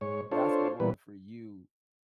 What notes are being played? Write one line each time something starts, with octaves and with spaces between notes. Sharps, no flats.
G#2 C#5
D4 F4 A4 C5 C#5
A#2 E3 G3 B3 B4